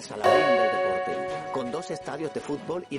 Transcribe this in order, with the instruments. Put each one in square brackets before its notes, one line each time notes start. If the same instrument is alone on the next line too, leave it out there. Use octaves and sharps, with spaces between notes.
[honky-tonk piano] F#4 C#5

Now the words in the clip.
Salaurín del Deporte, con dos estadios de fútbol y